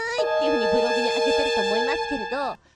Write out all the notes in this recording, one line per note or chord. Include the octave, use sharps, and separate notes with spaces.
A#4 D#5 G#5 A5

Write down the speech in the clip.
いっていう風にブログに上げてると思いますけれど、